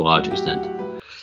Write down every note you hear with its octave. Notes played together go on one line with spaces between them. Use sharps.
A2 F#3 F#4
G4
F#5
F#5
A2 F#3 B4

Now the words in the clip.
a large extent.